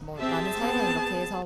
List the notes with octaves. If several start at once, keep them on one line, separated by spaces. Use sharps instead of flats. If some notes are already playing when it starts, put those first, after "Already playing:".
C4 G4 G#4 E5 A5
B3 C4